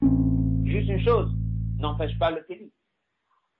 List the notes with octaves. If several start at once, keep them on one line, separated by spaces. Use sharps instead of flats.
A1 C4 C#4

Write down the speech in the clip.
Juste une chose, n'empêche pas le kéli.